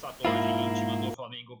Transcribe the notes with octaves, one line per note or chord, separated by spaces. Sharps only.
G#2 A#3 E4 F4